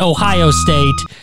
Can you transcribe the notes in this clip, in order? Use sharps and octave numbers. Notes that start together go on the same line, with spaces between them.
E2 D#6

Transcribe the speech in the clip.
Ohio State,